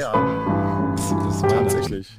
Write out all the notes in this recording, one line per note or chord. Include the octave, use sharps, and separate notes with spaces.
A1 B4
G2 E3
A1
G2 E3
E1 G4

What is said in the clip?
Ja, es, es Weihnachten. Tatsächlich.